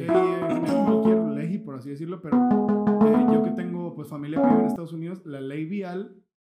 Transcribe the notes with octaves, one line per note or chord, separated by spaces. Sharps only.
E4
F#4
E4
D#4
D#4
C#4
A3
A3
B3
G#3
G#3
G#3
A3
B3
A3
C#4
B3
A3